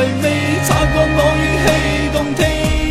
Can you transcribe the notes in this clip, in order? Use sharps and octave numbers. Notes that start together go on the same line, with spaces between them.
C#3 D#5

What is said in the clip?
未察觉我语气动听，